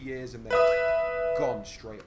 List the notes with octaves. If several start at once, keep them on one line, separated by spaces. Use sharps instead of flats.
B4 E5 D#6